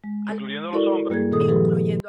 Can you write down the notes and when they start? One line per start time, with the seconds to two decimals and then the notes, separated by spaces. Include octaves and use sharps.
0.04 G#3
0.73 E4 F#4 A4 A#4 D5 C#6
1.09 G2 G3 A#3 G#4 G#6
1.32 A#2 D#3 G#4 A4 D#6
1.48 F3 G#3 G4 A4 B4